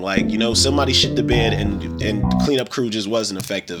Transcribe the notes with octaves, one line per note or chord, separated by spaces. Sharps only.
A3
F2
D3
G1
E2
B2
B1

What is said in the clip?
Like, you know, somebody shit the bed and and the cleanup crew just wasn't effective